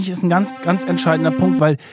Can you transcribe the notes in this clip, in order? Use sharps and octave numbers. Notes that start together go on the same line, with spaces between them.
C4